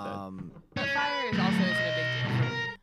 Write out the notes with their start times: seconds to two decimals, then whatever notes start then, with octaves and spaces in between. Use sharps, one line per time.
0.77 C#4
0.98 B4
1.33 F#3 A3
1.59 B1 D#5
2.25 G2 B2
2.43 A#4